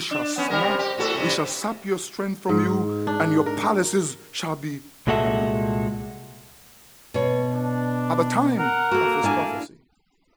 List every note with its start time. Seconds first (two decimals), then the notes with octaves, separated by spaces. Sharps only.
0.11 D4
0.38 B3 C#4
0.50 C3 G3 A#4
0.79 G4
0.98 A2 F#4 A4
1.16 G2 C3
2.49 G#2
3.07 D4
3.46 A#4
5.07 C2 A#2 G#3 F#4 A4 E5
7.14 B2 C#5
7.52 D4
8.59 A#4 F#5
8.91 A#3 F#4 A4
9.24 D4 E4 G#5